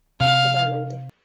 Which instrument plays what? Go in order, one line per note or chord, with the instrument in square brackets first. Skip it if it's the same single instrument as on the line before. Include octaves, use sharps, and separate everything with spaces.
[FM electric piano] C3 [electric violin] F5